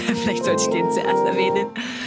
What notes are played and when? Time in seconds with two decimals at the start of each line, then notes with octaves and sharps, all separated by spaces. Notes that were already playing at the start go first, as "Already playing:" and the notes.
Already playing: A#2 F3 A#3
0.11 A#4
0.41 F2 D#3 A3 C4 C5
0.72 A#4
1.02 F2 D3 G3 C4 A#4
1.32 A#4